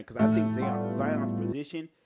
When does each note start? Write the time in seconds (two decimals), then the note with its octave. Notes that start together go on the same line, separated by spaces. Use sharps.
0.19 A2 A3
0.60 G3 B3 F4